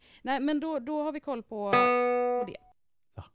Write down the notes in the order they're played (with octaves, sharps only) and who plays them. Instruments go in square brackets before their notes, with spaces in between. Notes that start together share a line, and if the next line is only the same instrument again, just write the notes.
[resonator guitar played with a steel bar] B3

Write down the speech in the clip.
nej men då, då har vi koll på, på det.